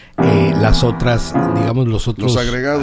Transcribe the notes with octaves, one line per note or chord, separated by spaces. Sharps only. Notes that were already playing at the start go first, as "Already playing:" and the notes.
E2 C3 E3 G3 A#3
E2 C#3 F3